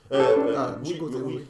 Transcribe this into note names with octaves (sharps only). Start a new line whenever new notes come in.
G4
A4
C#5
B4
D4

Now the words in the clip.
Euh, euh, Ah, oui, Côté, oui.